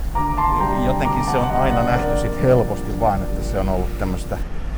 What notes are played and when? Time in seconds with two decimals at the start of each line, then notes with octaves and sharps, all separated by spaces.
0.15 D2 A#5 D6
0.37 A5 C6
0.60 C3 G3 G5 A#5
1.04 D2 A#5 D6
1.27 F#5 A5
1.43 F#5
1.49 C3 G3 D#5 G5
1.71 D5 F#5
1.94 A#1 A#4 D5
2.39 A#2 G3
2.84 A#1
3.29 A#2 G3